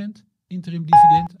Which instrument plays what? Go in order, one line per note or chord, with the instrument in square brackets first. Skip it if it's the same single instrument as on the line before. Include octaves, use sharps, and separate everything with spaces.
[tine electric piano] G#5